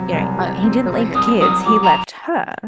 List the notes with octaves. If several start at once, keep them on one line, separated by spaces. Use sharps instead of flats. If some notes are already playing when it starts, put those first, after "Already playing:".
Already playing: C3 F#3
C2
C3
C4
C3
C2 D#6
F#3 D#6
F#3 D6
A#5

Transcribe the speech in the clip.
You know, Uh, he didn't leave the too. kids, he left her.